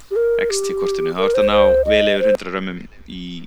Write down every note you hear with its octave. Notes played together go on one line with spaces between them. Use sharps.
G4
A#4
G4
A#4
C5
C5
D#5
C5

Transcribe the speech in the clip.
XT kortinu. Þá ertu að ná vel yfir 100 römmum í